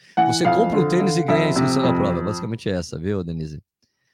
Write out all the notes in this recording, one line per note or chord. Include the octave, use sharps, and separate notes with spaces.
E3 F#5
F2 F5
D3
D3
F2 E5
C3
F2